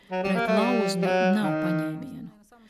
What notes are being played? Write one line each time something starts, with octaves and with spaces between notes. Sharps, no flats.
F#3
G3
A#3
A3
G3
G3
F#3
D#3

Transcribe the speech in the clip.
pret lauzni nav paņēmienu.